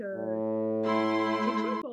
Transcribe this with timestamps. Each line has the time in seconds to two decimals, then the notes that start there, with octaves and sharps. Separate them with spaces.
0.14 A2
0.84 A3 E4 C6